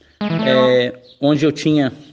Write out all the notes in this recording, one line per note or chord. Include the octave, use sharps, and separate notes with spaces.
G#3
E3
A3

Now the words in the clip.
é, onde eu tinha